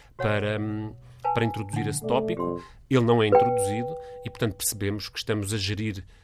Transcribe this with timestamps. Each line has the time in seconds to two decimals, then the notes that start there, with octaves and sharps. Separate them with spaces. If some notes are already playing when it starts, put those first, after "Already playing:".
0.19 B2 F#4 C#5 F#5
1.24 B4 G#5 A5
1.73 A#2 D3 F3 D4 F#5
2.03 B2 A3 D5
2.37 F2 G4 C6
3.32 B4 G5